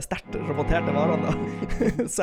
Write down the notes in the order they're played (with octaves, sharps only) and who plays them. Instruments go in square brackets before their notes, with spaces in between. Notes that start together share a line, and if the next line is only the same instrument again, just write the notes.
[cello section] G#2 D#3 F3 B3 G#4 F5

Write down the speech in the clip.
sterkt rabatterte varene, da. så